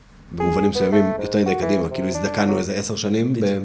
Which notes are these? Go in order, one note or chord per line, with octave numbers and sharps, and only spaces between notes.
G#4
B3
A3
G#2
F#4
E3
C3
D4
F#3